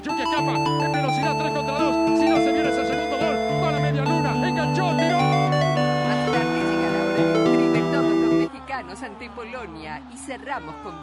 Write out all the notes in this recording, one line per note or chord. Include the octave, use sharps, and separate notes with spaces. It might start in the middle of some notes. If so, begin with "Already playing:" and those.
Already playing: G4
E4 A5
B5
D3 A5
A5
D3 B5
A5
D3 G5
G5
A3 A5
A3
E4
A3
A5
G5
A3 F5
B4
B4
A3
D3
D3
B3 A5
B3
D3
B3
E5
F5
D3 G5
F5
D3
D5
E5
B3 D5
B3
A4
E3 B4
G3
G3
E3
A4
B3 G4
E3
E3
E3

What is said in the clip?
Chucky escapa en velocidad 3 contra 2. Si la se viene es el segundo gol. Para media luna. Enganchó, tiró. Más tarde llega la hora del de todos los mexicanos ante Polonia y cerramos con